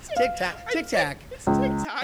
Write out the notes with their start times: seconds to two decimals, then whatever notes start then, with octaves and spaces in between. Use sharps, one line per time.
0.17 F5
1.47 C#2